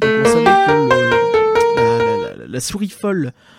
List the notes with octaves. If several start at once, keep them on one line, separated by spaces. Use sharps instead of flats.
A3
A#3
G4
A#4
C5
A#4
A4
A#4
A#4
A#4